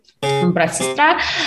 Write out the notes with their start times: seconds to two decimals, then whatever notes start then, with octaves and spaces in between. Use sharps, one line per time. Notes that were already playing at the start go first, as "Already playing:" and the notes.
0.23 C#3
0.80 C3